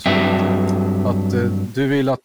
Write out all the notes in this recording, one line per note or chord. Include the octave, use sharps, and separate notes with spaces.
G2 F#3 C4 E5